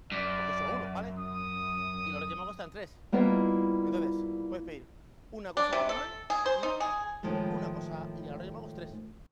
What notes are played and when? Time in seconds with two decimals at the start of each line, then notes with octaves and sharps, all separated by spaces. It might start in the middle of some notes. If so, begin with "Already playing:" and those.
0.12 F#2 D5
1.18 D#6
3.12 G3 A#3 B3 E4 F4 D#5
5.57 D4
5.73 C3
5.89 A4
6.30 G#4
6.46 C5
6.63 D#4
6.80 G#4
7.23 A2 D#3 F3 G#3 A3